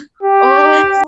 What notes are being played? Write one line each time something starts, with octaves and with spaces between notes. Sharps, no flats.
G4